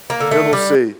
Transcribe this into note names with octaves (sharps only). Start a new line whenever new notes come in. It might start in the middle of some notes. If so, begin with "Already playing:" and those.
A#3
D3
A3
G3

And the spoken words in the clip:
Eu não sei.